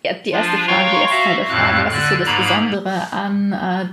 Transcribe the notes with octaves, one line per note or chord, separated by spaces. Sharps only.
F3 D4 F4
C#5 F5 G5 A#5 C6 C#6
F#4 E5 F5
F2 A2 F5 F#6
D3 D5 F#6
G#2 A#3 A#5 B5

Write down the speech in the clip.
die erste Frage, der erste Teil der Frage, was ist so das Besondere an äh,